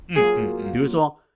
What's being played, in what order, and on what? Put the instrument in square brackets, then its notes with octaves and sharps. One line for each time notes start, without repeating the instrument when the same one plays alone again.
[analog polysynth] F#3 A#3 F4 [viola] G#4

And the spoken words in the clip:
嗯嗯嗯，比如说